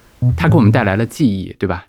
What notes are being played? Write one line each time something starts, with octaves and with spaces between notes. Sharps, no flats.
B2
E2
E3
A2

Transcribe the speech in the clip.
它给我们带来了记忆，对吧？